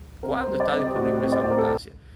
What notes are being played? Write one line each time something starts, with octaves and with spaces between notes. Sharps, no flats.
C4 A#4
C5
G3
D5
C4
D#5
G4
A2 F#4
C4
D5
A2 C5
A#4
A4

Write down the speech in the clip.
¿Cuándo está disponible esa abundancia?